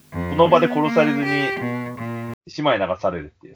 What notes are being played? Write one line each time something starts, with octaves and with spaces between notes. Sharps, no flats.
F2
B3
A#3
G4
B2
A#2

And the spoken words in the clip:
その場で殺されずに、島へ流されるっていう。